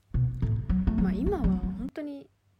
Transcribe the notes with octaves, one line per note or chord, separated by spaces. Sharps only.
B2
A2
F#3
A3
F#3
A3
F#3
F#3